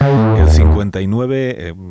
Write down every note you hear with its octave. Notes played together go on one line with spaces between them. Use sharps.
C#3
A2
D#2